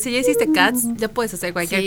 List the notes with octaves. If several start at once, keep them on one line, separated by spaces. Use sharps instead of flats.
B4
A#4
D#4
C#4
B3
A#3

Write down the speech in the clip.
Si ya hiciste Cats, ya puedes hacer cualquier Sí.